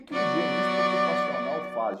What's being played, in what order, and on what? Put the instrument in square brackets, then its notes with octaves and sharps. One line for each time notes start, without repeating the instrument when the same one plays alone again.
[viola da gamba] F#3 B3 F#4 [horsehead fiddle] D5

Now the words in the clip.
que o higienista ocupacional faz,